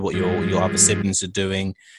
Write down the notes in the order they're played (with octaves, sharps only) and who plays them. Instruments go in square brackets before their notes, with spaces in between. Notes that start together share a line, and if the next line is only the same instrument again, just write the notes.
[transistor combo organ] G2 F3 G#3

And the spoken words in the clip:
what your your other siblings are doing.